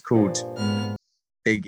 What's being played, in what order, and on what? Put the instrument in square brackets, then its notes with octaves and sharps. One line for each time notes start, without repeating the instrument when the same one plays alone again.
[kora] G2 A#2 F3
[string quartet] G#2 B3 F6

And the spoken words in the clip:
called Big